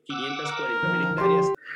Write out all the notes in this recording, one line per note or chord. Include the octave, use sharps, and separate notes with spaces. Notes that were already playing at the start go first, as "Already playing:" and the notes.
F#5 D6 E6
A#4
D#3 F3
F3 G4 C6